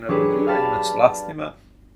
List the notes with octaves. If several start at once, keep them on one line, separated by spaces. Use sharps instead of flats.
F#3 D4 G4 G#4 B4
F5 G5 A5 B5